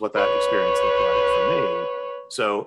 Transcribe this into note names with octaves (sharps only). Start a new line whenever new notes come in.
B4 C#5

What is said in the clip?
what that experience looked like for me. So,